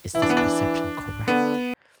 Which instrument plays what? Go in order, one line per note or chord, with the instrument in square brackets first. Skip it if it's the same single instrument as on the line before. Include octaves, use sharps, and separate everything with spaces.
[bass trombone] E3 [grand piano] E4
[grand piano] D4
B3
D4
[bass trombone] D3 [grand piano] B3